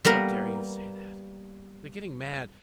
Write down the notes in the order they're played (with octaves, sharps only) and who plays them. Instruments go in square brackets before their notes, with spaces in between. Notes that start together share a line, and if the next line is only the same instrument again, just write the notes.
[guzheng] G3 A#3 B3 A#4